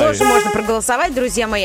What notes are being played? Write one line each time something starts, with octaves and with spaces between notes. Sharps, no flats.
G#4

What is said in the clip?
Тоже можно проголосовать, друзья мои.